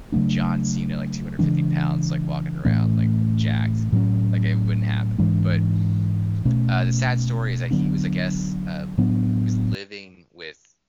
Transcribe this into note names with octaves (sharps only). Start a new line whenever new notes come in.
C#3 F#3 A3 D4
C#3 E3 G#3 D4
A2 E3 A3 C#4
A2 F#3 C#4
G#2 E3 G#3 D4
B2 A3 C#4
D3 F#3 B3 D4
A2 F#3 B3 D4